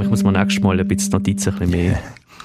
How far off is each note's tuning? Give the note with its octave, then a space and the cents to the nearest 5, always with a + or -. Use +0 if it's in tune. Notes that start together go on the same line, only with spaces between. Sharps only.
G3 +20